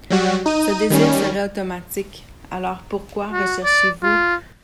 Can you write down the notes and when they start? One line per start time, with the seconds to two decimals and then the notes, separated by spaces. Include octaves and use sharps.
0.10 F#3 G3 F#4
0.46 D#4 D#7
0.90 D#3 G3 C#4
3.32 F#4
3.63 D5
4.03 F4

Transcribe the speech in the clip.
Ce désir serait automatique. Alors pourquoi recherchez-vous